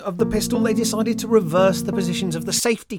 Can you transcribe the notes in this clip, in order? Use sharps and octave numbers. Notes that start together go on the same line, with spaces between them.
C2 A#2 F3 A#3
A3 C4
F2 D3 F3 A#3
A#3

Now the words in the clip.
of the pistol, they decided to reverse the positions of the safety